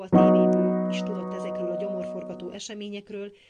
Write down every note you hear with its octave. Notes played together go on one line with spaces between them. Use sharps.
F#3 B3 D#4 F#4